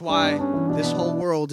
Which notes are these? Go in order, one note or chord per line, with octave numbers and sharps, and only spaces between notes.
G2 D4
B3
C#4 D4
E3
B2 D4
B3
E4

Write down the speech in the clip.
why this whole world